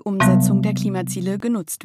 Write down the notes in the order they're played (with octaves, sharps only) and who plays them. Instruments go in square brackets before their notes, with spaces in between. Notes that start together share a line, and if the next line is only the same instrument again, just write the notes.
[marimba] C3 F#3 G3 B3